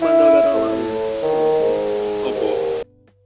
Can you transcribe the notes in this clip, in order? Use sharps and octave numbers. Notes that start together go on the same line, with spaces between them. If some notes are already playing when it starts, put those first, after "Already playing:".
E4
A2
D#3
G#2
D#2